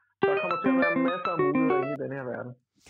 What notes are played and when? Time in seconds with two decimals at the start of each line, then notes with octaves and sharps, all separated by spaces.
0.23 G4
0.37 D#5
0.51 E6
0.66 C4
0.82 D5
0.96 C4
1.08 D#6
1.25 E6
1.39 F#4
1.55 C4
1.70 F#4
1.83 E5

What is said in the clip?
Der kommer til at være masser af muligheder inde i den her verden.